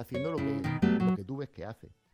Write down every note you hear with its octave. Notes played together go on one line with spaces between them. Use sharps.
C#5
C#3 E4
B2 D#3
F#3 G3 A3 B3
F#3